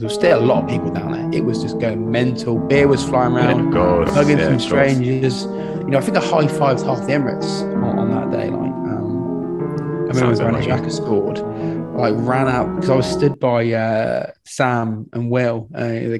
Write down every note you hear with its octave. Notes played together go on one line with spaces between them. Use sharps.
G#3
G#3
G#3
F2
E3
E3
E3
E3
A3
F2
A3
F3
D3
A3
A3
F2
D2
C#3
E3
E3
C#3
E3
D2
D2
G3
E4
E4
B2
B2
B2
B2
G3
A#3
D#3
F#3
D4
A#3
F#3
D#3
A#3
G3
G3
G3
D#3
G3
D#3
G2
G3
C3
F3
C3
C3
F3
F3
C3
G#3
F3
D3
D3
F3
F3
G#3
D#2
D3
E3
G#3
G#3
G#3
A2
E3
B3
G#3
C#3
C#3
C#2
F#3
F#3
C#2
F#3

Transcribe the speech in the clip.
There was still a lot of people down there. It was just going mental. Beer was flying Yeah, around of course. hugging yeah, some strangers. You know, I think I high fived half the Emirates on, on that day. Like, um, I remember when Granit Xhaka scored. I like ran out because I was stood by uh, Sam and Will, uh, the